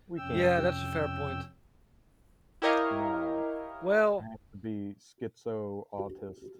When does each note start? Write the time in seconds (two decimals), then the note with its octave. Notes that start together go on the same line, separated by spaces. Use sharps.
0.17 F2 C3 C#4 G5 E6
2.62 E4 G4 A#4 C#5 D#5 F5